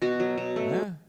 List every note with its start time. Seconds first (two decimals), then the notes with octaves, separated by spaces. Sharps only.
0.02 B2 F#4
0.20 F#3
0.38 B2
0.56 A3